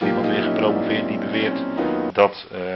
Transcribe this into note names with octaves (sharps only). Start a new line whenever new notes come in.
B1 A#2 F3 A#3 F4 G4
D#4 F4
E4
C#4 D#4
D4 E4
C4
C#4
C4
C#4
D#2 D#3 F#3 B3 D#4 F4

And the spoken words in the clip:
er iemand weer gepromoveerd die beweert dat